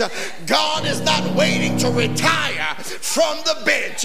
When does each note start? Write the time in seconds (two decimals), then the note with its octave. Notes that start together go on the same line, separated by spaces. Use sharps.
0.76 A#2 D3 D#3 F#3 B3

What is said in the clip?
Uh, God is not waiting to retire from the bench.